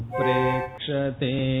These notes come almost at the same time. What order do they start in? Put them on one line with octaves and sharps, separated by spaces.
F#5 C5 G4 A5